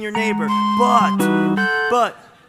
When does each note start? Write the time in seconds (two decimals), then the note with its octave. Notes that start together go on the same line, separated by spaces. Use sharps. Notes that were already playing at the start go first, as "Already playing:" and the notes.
0.15 G#3 F#5 A#5
0.48 C6
1.00 G3
1.19 E3 D#4 F#4 B4
1.57 A4 F#5 C6 G6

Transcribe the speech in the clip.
your neighbor. But, but